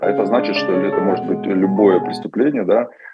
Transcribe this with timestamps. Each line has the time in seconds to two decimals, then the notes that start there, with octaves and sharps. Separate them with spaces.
0.03 C#3 F5
0.20 G#3
0.38 D4
0.56 C#3 D5
0.74 C#3 C#5
0.92 G#3 A4
1.10 B2 F#5
1.28 G#3
1.46 D4
1.63 B2 G#5
1.76 B2 A5
1.91 G#5
2.00 G#3 F#5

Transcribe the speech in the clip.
А это значит, что это может быть любое преступление, да,